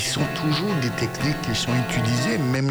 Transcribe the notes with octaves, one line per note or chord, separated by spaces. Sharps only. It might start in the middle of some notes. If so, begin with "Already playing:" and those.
Already playing: C3
F3 A3 C#4 F#4
C3
F3 A3 C#4 F#4
C3
F3 A3 C#4 F#4
C3
F3 A3 C#4 F#4
D#3
A3 D#4 F#4